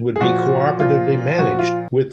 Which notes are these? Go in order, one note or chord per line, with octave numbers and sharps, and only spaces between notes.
G#4
A#2 F3 F#4
A#2 F3 F4
A#2 F3 F#4
F4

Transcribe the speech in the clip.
would be cooperatively managed with